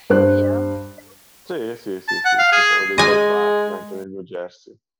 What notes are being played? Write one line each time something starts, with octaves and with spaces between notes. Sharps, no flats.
G2 C5 F#6
A5
F#5
F5
G#4
G#3 D#5 G#5